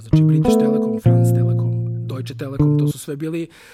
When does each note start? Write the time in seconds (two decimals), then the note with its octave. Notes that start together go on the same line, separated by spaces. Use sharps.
0.13 D#3
0.45 A3 B3
1.06 A#2 F3 C4
2.59 D3